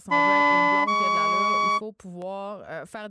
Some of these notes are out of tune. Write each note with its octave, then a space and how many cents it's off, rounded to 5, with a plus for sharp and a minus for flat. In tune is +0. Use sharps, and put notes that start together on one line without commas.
D4 -20 B5 +35
G#3 +0 C#6 +30